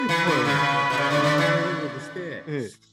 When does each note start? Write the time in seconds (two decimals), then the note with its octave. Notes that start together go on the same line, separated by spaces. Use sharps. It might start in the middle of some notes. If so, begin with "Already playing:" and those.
Already playing: B4
0.09 E3
0.27 D3
0.45 C#3 B4
0.90 B2
0.97 C#3 D5
1.10 D3
1.24 D3
1.38 E3